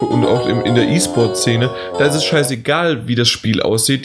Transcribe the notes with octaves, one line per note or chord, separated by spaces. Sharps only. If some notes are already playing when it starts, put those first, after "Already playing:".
Already playing: G#4
D4
B2 F4
F#4
G#2
F4
F#2 D4
F2
F4
F#2 F#4
G#2
F2
F#2 C#5
F2 A4
B4
F#2
B2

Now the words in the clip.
und auch im, in der E-Sport-Szene, da ist es scheißegal, wie das Spiel aussieht.